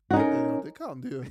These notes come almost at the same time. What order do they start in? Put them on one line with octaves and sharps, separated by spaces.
F#4 D#4 C#4 A#4